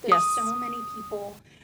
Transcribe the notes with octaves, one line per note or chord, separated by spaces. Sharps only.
D#6